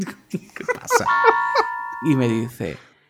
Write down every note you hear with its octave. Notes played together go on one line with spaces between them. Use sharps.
A#5 B5 C#6 F6 A6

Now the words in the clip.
¿Qué pasa? Y me dice